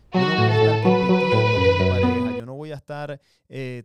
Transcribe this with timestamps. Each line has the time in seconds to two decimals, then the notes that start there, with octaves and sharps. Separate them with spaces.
0.14 F#3 F#4
0.38 A2
0.50 A4
0.61 A2
0.85 F#3 B4
1.09 F#3
1.32 A2
1.57 F#2
1.80 F#2
2.03 B3